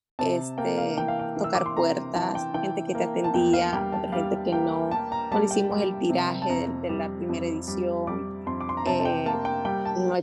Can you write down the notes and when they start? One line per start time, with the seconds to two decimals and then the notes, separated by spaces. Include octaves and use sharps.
0.19 C3 A5
0.58 A#3 G5
0.78 F5
0.97 E3 G5
1.08 F5
1.19 G5
1.37 E3
1.44 E6
1.55 D6
1.66 C6
1.76 C3 A#5
2.16 E3 A5
2.35 G5
2.54 E3 G5
2.95 A#3
3.24 A5
3.34 E2 G5
3.53 F5
3.73 G3 G5
3.92 A5
4.12 G3 F5
4.52 A#3 G5
4.91 A#3 A5
5.12 A#5
5.31 G3 A5
5.51 G5
5.71 G3
6.09 C3
6.42 A5
6.50 F2 A#5
6.89 G3
7.29 F2
7.68 G3
8.07 G3 D6
8.46 F2 C6
8.61 D6
8.69 C6
8.77 A#5
8.86 C3 A5
8.99 A5
9.05 G5
9.26 A#3 A5
9.45 G5
9.65 G3 G5
9.85 A5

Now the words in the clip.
este, tocar puertas, gente que te atendía, otra gente que no. Cuando hicimos el tiraje de, la primera edición, eh, no me